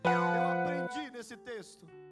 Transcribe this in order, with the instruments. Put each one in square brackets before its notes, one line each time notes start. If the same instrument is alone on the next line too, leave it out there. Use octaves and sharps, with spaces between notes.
[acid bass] F3 [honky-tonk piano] B4 F#5